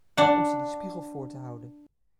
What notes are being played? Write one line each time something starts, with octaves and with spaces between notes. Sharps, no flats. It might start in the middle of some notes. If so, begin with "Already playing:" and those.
D4 F#5